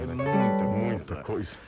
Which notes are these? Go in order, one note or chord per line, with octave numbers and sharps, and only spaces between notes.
C#5
A4
G3
B4